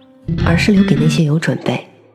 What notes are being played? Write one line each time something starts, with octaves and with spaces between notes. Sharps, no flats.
E3
E1 D2 C#3 F3
G3
D3 A#3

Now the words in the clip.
而是留给那些有准备、